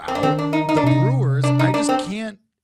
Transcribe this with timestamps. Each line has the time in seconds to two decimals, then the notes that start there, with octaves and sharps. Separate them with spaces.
0.08 C4
0.15 D4
0.23 D#3 C4
0.38 D4
0.53 D#4
0.69 D#4
0.77 D4
0.84 C3 D#4
1.44 D4
1.59 D#4
1.74 D4
1.89 C4